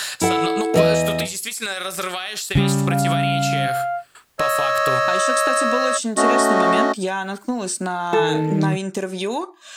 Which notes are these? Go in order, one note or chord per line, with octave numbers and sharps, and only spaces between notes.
E4 A4 F#5
E2 E3 D#5
C#3 G3
F5
C#5 D#5 E6
A3 C#4 F#4 D#5
D#3 A4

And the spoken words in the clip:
с одно... ну, что ты действительно разрываешься весь в противоречиях по факту. А еще, кстати, был очень интересный момент. Я наткнулась на, на интервью,